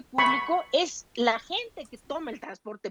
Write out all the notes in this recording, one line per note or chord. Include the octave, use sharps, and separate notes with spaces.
B5 C#6